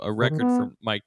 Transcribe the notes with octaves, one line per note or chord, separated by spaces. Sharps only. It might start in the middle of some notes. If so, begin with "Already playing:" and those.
C3
D#3
B3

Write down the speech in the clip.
a record for Mike